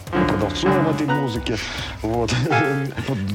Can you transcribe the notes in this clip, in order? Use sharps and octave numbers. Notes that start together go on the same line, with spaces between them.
F#2 D3 F3
C#2 F#2 D3
B3 A#5 F#6
G4 A4 F5 G#5